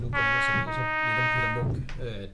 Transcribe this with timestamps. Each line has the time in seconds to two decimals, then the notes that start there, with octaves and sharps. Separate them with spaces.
0.14 C#4
0.68 D#4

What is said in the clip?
nu går ind og så læser lidt om Peter Munk, øh,